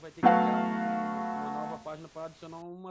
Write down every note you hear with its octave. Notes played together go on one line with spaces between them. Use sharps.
F#3 A3 B3 F#4 F5